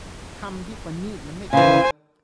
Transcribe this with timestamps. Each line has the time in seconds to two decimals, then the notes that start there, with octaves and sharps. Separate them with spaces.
1.53 C#3 E3 C5 G#5